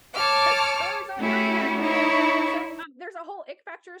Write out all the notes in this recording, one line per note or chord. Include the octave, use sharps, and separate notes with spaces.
C#5 A5 D6 F6
A3 C#4 E4 F#4 G4
D#4 E4 C#5